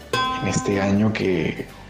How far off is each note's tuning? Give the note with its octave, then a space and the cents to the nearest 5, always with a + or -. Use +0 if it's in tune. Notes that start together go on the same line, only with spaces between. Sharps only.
C4 -25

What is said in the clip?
en este año que,